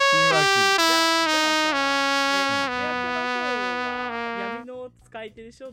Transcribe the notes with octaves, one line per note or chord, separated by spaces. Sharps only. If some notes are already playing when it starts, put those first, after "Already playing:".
Already playing: C#5
G4
E4
D#4
C#4
B3
A#3